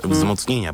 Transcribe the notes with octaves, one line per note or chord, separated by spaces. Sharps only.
D#3